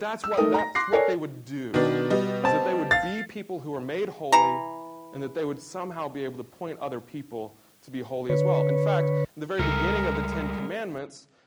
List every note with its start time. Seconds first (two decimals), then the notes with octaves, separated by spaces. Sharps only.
0.24 E6
0.37 A3 D#4 A4 A#4 D#6
0.54 A#5 A#6
0.75 C6 D6 F#6 A#6 C7
0.93 A4 A#4 C#5 D5 G#5
1.74 B2 D#3 B3 D4
2.10 G3 B3 D#5
2.44 C4 A5
2.91 F5 A6
4.32 E3 A#5
8.30 D3 B4 C#5
9.59 C#2 G3 G#3 A4 A#4